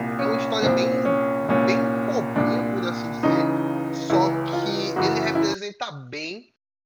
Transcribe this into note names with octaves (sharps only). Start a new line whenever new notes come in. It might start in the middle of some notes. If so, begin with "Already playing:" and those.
Already playing: C2 A#2
C#4
C2 A#2 C4
C#4
C2 A#2 C#4
C2 A#2 D4
C#2 C#3 E3 D#4
C#2 C#3 E3 E4
F4
F#2 C#3 E3 F#4
E4